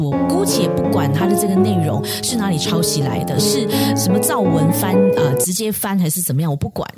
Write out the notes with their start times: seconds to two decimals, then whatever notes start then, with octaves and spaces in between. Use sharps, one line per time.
0.12 F2 C#4
0.48 D3 F3
0.84 G#2 C#4
1.21 G#3 F4
1.56 G#2 F#4
1.93 G#3
2.28 F2
2.65 D3 G#3
3.00 F2
3.37 D3 G#3
3.72 A2 C#4
4.09 G#3 B3
4.45 A2 C#4
4.60 C#4
4.69 D4
4.81 G#3
4.93 B4
5.17 B2 B4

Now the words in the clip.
我姑且不管他的这个内容是哪里抄袭来的，是什么造文翻啊、呃，直接翻还是怎么样，我不管。